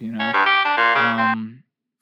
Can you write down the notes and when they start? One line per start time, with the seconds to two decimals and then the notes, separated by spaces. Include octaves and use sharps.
0.20 C#4
0.33 G2
0.46 G4
0.65 D4
0.77 A#2
0.95 C#3
1.18 C4